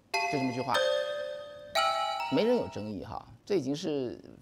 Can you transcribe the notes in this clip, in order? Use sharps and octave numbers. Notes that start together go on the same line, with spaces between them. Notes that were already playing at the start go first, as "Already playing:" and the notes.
G4 F5 A5 C7 D#7
C5 D5 D#6 G6 A6 G7
E5 G5 G#5 E6 F6 F#7
A#5